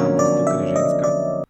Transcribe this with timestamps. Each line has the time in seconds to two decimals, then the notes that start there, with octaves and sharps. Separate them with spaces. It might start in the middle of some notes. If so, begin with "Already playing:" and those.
Already playing: F2 D3 F#3 A#3 C#4 C#5
0.19 D5
0.47 E5
0.76 D#5
1.04 D5